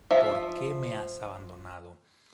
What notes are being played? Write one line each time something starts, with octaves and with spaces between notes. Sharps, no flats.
F3 E5